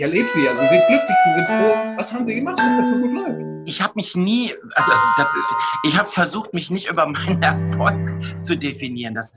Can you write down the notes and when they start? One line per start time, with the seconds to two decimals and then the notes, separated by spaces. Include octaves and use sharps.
0.17 B4
0.57 E5
1.08 F#5
1.48 A3
2.21 A1
2.58 B3 A5 G6
3.27 D#2
4.77 A#5 C6 D#6 F6 F#6
7.09 G2 E3